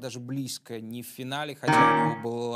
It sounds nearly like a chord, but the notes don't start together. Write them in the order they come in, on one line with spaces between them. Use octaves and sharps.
D#3 A#2 C#4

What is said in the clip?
даже близко, ни в финале, хотя у него был